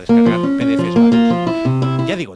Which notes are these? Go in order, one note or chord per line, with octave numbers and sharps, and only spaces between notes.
A#3
F3
C#4
C#4
F3
A#3
A#3 F4
F3
E4
C3
E4
E4